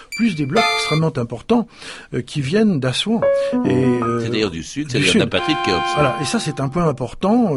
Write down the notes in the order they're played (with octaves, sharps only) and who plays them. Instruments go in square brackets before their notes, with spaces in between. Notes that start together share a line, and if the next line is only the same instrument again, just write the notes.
[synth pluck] D7
[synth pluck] A4 D#6 [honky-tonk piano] F5 [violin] D6 C7
[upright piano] C#5
B3
G2
B3
D#6
[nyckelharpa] F4 G5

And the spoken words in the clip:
Plus des blocs extrêmement importants euh, qui viennent d'Assouan. Euh, c'est d'ailleurs du sud, c'est d'ailleurs de la patrie de Khéops. Voilà. Et ça, c'est un point important.